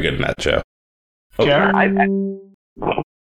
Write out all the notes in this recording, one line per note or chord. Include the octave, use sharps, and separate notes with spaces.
G3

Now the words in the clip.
good in that show. Oh, Yeah. I, I,